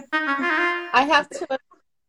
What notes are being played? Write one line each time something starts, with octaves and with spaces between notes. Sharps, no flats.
D#4
C#4
F4
D#4
F4